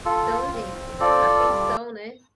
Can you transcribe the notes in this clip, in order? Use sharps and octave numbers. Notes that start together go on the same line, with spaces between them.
F4 A4
C4
F4 A4 D5
G3